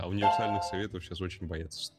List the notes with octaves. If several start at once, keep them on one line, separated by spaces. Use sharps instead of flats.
C5 F5 A5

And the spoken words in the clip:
А универсальных советов сейчас очень боятся.